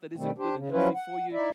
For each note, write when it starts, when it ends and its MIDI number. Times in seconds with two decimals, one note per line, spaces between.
0.16 0.31 47
0.16 0.31 51
0.16 0.31 55
0.16 0.31 57
0.16 0.31 60
0.38 0.55 62
0.38 0.55 67
0.38 0.55 72
0.55 0.69 49
0.71 0.89 53
0.71 0.89 54
0.71 0.89 61
0.71 0.89 64
0.71 0.89 65
0.71 0.89 71
0.95 1.26 78
1.32 1.50 63
1.32 1.50 64
1.32 1.50 74
1.32 1.50 76